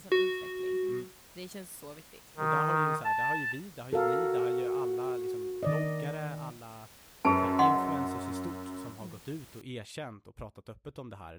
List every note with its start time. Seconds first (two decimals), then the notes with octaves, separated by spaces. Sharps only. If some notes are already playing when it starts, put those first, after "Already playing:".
0.12 F#4
2.37 D#3
3.04 A5
3.93 F#4 A4 A#4 F5
5.63 D#3 D5 D#5
7.25 F#2 G#4 B4 A5
7.59 D#5 F#5 C6